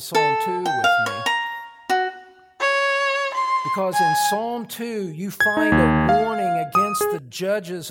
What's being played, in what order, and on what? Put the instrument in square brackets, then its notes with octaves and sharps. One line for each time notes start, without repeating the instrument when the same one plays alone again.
[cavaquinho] A4
G5
F5
C#5
A#5
F#4
[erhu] C#5
C6
G#5
[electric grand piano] G#6
D#4
D#2
F5
D#6
G#4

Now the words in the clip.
Psalm 2 with me. Because in Psalm 2, you find a warning against the judges